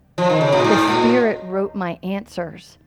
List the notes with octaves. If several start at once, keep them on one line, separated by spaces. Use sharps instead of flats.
F3
D#3
C#3
A#2
G#2
A#2